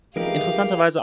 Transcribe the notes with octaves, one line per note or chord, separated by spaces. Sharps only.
F3 A3 D#4 G4 G#4 A#4 B4 F5